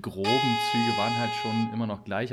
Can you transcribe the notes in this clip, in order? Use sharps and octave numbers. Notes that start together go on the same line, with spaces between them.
G#4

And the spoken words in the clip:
groben Züge waren halt schon immer noch gleich.